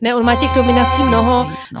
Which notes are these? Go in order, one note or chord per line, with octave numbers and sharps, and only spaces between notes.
E2 C4 C5 G5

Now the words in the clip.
Ne, on má těch nominací Víc, mnoho. víc, no.